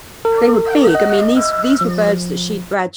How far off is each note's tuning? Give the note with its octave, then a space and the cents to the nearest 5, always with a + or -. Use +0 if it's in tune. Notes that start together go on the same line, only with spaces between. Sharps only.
A#4 -45
D#5 +10
F3 +25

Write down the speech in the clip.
they were big. I mean, these these were birds that she'd bred.